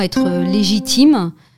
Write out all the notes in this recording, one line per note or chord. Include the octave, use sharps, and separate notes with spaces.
C4